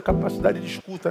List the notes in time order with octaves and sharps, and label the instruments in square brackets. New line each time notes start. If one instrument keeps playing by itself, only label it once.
[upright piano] A2 G3 B3 E4 [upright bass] E3
[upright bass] D3